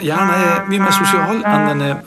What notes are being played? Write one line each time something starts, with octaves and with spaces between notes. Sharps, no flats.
G3
G3
G#3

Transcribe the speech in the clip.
hjernen er mye mer sosial enn den er